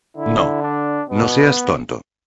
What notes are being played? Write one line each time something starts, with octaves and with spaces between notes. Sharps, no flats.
D3 E4
D4
B2 B3